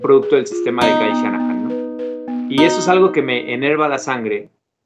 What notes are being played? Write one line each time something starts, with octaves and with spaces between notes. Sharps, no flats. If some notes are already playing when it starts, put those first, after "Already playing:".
Already playing: B4
G#4
F4
B3 D#4
B3
B3
B4
B4
B3
D#4 F#4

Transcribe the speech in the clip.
producto del sistema de Kai Shanahan, ¿no? Y eso es algo que me enerva la sangre,